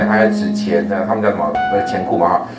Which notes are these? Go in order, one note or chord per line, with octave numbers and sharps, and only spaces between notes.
G#3
F#5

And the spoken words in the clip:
还有纸钱，的他们叫什么？那钱库嘛，哈，